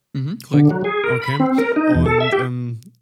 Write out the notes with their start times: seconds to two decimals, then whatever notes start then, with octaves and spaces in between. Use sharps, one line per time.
0.53 D3
0.70 F#3
0.84 G#4
1.04 A#4
1.22 B5
1.40 C4
1.58 A#4
1.76 D#4
1.95 E2
2.06 A4
2.20 E5
2.32 G4